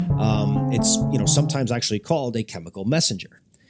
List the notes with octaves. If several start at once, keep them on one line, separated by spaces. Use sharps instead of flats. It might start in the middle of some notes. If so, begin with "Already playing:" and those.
Already playing: F3
C#3
C#3
C4
A3
C#3
D#3